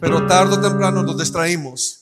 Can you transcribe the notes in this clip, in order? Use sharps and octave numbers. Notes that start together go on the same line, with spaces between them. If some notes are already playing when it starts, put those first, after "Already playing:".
C#3 G3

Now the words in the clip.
pero tarde o temprano nos distraímos.